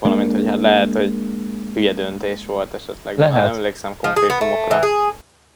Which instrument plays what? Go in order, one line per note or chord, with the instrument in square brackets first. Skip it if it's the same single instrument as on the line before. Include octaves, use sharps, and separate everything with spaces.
[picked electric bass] G#3 A#3 D4
[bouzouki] F3
G#4
B3
A3
E3
G#4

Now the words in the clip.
valamint, hogy hát lehet, hogy hülye döntés volt esetleg, lehet. nem emlékszem konkrétumokra.